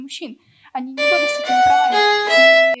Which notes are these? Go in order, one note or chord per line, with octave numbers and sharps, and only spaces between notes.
D5
F#5
G#4
E5